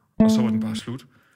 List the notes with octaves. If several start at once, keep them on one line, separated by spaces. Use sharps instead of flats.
A3